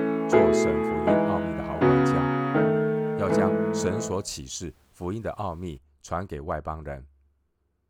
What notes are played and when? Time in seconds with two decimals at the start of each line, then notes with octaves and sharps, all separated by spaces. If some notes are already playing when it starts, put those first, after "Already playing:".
Already playing: E3 A3 C#4
0.32 B2 A3 E4 G#4
1.07 E3 G#3 D#4
1.81 C#3 F#3 B3 F#4
2.54 D#3 A3 D#4
3.29 G#2 E3 A3